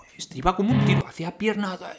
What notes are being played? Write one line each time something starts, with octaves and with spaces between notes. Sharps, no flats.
C#3 F3 G#3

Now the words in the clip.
joder, iba como un tiro, hacía piernas,